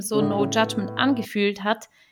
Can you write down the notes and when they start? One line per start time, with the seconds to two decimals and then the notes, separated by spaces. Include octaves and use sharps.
0.14 C#3
0.19 A2 D3
0.39 C#3
0.58 B3